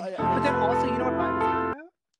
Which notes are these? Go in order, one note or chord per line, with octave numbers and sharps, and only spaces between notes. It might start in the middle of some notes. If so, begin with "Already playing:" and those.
F2 C3 F3 A3 A4
B4
A4
E4
F4
A4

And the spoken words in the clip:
Well, I- I but then also, like- also, you know what I was mad about?